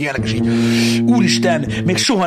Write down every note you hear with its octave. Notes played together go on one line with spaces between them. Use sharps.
A2
A#2
A2